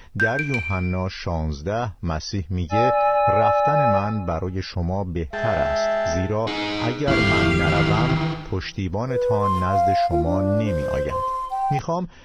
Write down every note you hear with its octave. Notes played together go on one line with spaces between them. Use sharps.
G6
D7
D7
D5 G#5 E6
G#3 E5 G5 A5
D#4 G#4
D1 G#1 A2 E4 G4 C#5 F5
D#3 E3
B4
C6
F5
F4
D4
C5
C6
G5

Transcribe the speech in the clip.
در یوحنا 16 مسیح میگه رفتن من برای شما بهتر است زیرا اگر من نروم پشتیبانتان نزد شما نمی آید می‌خوام